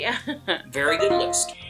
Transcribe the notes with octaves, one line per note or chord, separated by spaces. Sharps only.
E5
D#5
F4